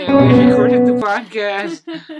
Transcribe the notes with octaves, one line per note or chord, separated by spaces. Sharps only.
C#4
B2
B3